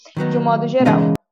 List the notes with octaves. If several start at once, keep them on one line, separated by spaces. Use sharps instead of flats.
D#3 F#3 B3 D#4
B2
C#3 E3 G#3 D#4 A#4 D#5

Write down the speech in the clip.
de um modo geral.